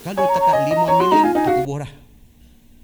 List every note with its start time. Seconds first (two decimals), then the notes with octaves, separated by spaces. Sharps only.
0.17 C#5 G#5
0.29 A#5
0.35 C#5
0.40 A#5
0.53 D#5 G#5
0.71 D#5
0.77 A#5
0.88 C#5 A#5
1.00 F#4 C6
1.11 D#4 A#5
1.23 F4 G#5
1.35 D#4 G#5
1.47 F#4 F5